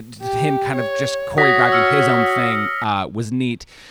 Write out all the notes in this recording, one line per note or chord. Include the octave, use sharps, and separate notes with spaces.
G4
C#5
F#4 C#5 D#6 A#6 B6
E6 F6 C#7